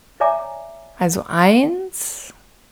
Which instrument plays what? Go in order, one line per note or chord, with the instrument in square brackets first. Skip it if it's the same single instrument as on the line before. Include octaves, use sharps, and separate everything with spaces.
[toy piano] C#5 D5 E5 G#5 A#5 D6